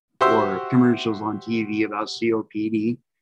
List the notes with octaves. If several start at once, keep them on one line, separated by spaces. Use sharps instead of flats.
F#4 G4 C5 E5 C6 E6